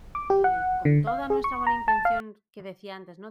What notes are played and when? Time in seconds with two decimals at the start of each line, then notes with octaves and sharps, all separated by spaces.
0.15 D6
0.30 G4
0.44 F#5
0.85 D3
1.07 F5
1.30 G#4
1.44 C#6
1.67 A#5
1.88 A5
2.05 F5